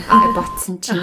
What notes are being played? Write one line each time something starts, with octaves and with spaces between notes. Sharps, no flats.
C6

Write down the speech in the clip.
А ботсон чинь.